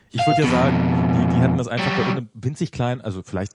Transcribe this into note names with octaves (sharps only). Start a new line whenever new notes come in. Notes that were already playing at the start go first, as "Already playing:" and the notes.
F5
F2 B2
F#3 G3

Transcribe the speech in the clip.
Ich würde ja sagen, die, die hatten das einfach bei irgendeinem winzig kleinen, also vielleicht